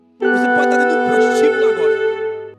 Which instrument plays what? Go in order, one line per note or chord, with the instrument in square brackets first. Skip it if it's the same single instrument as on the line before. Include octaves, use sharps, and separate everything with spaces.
[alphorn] B3 [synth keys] G4 F#6 [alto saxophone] A4